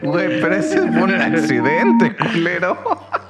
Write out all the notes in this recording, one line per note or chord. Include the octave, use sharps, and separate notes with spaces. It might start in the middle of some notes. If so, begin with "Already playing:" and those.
D#4 C5
D#4
D#4 D#5
G3
A#3 G5
A#3
D#4
G3
A#3 A#5
A#3